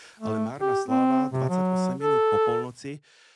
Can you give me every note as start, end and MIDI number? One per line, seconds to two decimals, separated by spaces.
0.20 0.45 57
0.61 0.81 67
0.88 1.24 60
1.33 1.45 48
1.49 1.92 54
2.02 2.59 69